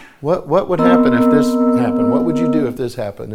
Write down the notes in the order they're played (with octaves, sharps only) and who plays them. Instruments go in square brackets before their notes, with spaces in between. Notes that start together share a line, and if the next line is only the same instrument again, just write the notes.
[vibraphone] B3 C4 A#4 D#5 A#5 E6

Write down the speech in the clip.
what, what would happen if this happened? What would you do if this happened?